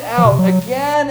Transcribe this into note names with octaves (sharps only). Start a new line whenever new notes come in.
F3
B2
C3
F#3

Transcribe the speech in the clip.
out again